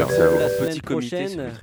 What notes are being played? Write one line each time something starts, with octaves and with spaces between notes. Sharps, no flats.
G4 B4 D5 G#6
G6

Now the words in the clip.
Merci à retrouve vous. la Petit semaine comité, prochaine.